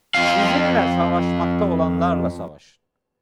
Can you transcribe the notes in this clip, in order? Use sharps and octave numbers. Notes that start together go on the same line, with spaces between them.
F2 F5